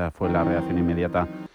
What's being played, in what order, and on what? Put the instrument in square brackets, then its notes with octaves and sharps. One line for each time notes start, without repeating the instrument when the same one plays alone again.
[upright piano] D#3 [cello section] F#3 C4 D#4
[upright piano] E3
D#3
[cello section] F#3 C4 D#4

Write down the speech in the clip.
Fue la reacción inmediata